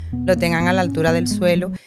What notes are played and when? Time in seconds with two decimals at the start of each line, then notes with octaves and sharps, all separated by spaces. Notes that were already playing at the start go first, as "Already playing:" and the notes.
Already playing: E2
0.12 B2 B3
0.36 A#3
0.60 G#2 B3
0.84 C#4
1.07 G#2 B3
1.31 G#3
1.55 F#3